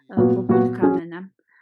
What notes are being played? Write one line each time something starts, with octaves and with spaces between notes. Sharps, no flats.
A#2 F#3 B3 F#4
A#2 F#3 B3 F#4
F#3 C#4 G#4